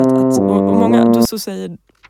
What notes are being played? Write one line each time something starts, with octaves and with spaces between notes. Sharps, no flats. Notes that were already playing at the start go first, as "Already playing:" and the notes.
Already playing: C3
G2
A#2